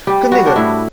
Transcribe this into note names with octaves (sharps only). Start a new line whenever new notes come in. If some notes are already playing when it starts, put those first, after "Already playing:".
G3 G4
G3 F#4
D4
A2 E4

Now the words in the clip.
跟那个